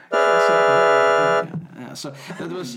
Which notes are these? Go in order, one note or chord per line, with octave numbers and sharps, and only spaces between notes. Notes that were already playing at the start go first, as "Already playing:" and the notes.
G#4 B4 D5 E5 F6